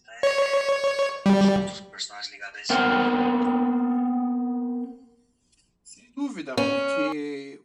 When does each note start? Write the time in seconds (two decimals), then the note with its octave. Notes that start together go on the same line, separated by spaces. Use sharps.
0.23 C#5
1.26 G3
2.70 B3 C4 A#4 C5 F#5 G5
6.57 C#4